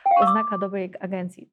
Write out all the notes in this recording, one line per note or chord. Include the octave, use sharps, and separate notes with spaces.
G5
F5
C#6
E6
D6